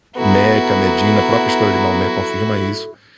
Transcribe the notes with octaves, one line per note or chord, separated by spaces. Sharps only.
B3 E4 F#4 A4 A#5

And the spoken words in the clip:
Meca, Medina, a própria história de Maomé confirma isso.